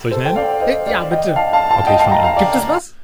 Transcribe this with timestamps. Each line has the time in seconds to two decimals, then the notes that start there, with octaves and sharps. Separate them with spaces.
0.11 A4 C5
0.25 G5
0.36 D5 F5
0.61 C5 D#5
0.87 D5 F5
1.11 D#5 G5
1.36 F5 A5
1.53 F5 A5
1.69 F5 A5
1.87 D#5 G5
1.99 F5 A5
2.12 G5 A#5
2.24 F5 A5
2.37 D5 F5
2.53 D5 F5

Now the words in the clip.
Soll ich nennen? Äh, Ja, bitte. Okay, ich fange an. Gibt es was?